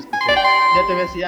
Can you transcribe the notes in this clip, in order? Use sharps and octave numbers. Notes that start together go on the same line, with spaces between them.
G#5
C6
D5
G5
C6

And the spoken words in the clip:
escuché? Ya te había sido,